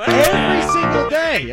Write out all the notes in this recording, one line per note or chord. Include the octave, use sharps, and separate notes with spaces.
A#2
D5
D2
D2
D6
A#1
A#4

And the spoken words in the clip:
every day. Every single day